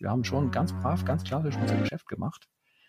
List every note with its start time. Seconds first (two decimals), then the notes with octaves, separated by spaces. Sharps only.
0.16 F#2
1.44 G#2 F3 A#3 C4 D4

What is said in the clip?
Wir haben schon ganz brav, ganz klassisch unser Geschäft gemacht.